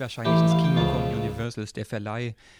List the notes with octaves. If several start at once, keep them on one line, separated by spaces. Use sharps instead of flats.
A1 A2 E3 G4 G5
F5
G5
C#2 C#3 F3 F4 F5